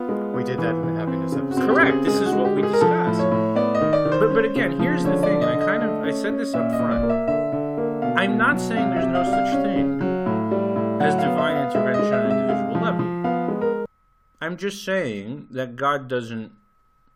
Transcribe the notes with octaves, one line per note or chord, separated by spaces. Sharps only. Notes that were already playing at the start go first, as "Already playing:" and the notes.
Already playing: B3 F4
G#3
B3
E3
E3
C4
C#3
F#4
C4
G4
C#3
G#4
G#3 G#4
F#4
G#3
G4
G#3
G#4
A#4
F3 A4
A2
C#5
A2
B3 D5
D#5
D#3
D5
D#3
C5
C#4
C#3
F3
D3 C#5
D5
D3
D#5
D3
D#5
A3
C#4
C#4
A#2 E5
D#5
A#2
D5
A#3
E5
D3 E5
D3
A#3
B2 F5
B2
F#3
C3 F5
E5
C3
F5
G3
F5
C#4
C#3
F#3
A2
G3
A2
F#3 F#5
F5
B3
E5
B3
F5
G#3 E5
D#5
G#3
E5
C3
E5
G#3 F5
F3
F3
B3 F5
G#3
A#4